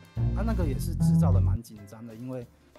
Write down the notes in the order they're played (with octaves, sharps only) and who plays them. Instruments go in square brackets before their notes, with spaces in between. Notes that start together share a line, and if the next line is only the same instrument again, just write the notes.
[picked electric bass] A#1
F1
E3
F#1